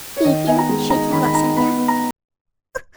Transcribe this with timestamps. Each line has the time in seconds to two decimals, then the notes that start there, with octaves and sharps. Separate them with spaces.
0.16 C#5
0.25 D#3 D#5
0.47 B3 G#5
0.58 A#5
0.69 G#3
0.90 D#4 A#5
1.12 D#3 B5
1.24 B5
1.34 D#4 A#5
1.56 B3 B5
1.77 B3
1.88 A#5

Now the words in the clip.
一边使劲往下压。